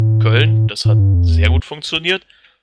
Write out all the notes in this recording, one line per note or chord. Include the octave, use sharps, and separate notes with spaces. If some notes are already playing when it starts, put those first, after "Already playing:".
Already playing: A2
A2
G2
F2
E2